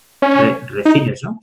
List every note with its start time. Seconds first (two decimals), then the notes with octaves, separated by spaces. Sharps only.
0.22 C#4
0.85 D#4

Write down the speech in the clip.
refines, ¿no?